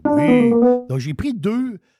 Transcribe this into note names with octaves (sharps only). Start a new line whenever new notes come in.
D4
D4
B3
A#3
A#3
B3